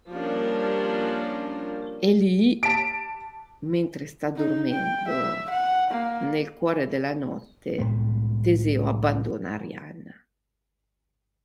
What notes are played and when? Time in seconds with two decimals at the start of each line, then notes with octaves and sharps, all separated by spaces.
0.11 F3 G3 A#3 C#4 D4 A#4
2.63 A5 B6 D7
4.36 D#4
4.71 G5
5.08 E5
5.50 F#5
5.91 A#3
7.78 C2 A2 G#3 B3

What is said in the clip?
E lì, mentre sta dormendo, nel cuore della notte, Teseo abbandona Arianna.